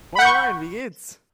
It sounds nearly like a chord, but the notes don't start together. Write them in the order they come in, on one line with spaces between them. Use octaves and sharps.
B5 F#5 G6 C#6